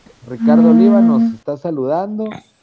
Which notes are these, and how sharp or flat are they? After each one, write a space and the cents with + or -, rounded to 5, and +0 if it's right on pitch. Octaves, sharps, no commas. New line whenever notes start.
A#3 -35